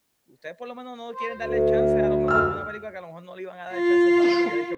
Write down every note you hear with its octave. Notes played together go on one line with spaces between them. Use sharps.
C5
D2
E6 F6
F4